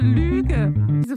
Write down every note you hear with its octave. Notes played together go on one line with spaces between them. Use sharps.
A2
C#2
C4
B1
D3
G#2
D3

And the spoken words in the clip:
Lüge, diese